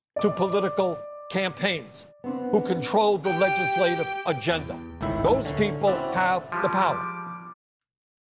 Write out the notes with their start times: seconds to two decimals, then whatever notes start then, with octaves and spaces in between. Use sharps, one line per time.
0.16 D5 D6
2.24 B3 C4 D4
3.24 G4 G5
4.51 E2
5.01 G#1 C#2 A2 D#3 E4 E5
5.45 D3 C#4
5.87 C4 C#4 E4 F#4 D5 E5
6.52 F3 G3 G#3 D6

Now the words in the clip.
to political campaigns, who control the legislative agenda. Those people have the power.